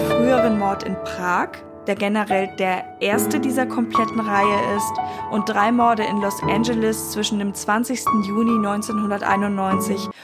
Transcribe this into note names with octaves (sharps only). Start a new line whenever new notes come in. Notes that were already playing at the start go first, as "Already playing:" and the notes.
Already playing: E2 D3 A3 D5
D5
E5
F#5
A2 G#3
C#6
B5
C#6
B5
A5
F#5
A5
C#6
C#6
C#6
A5
B5
E2 D3 A3 B5
C#6
D6
D6
B5
C#6
G#2 F#3 A3 C#6